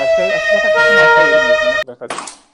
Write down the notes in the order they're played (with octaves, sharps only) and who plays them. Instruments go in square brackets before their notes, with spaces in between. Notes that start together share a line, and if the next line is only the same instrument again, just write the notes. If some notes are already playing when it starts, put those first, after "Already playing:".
Already playing: [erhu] E5
D#5
[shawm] A#4 [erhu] D#5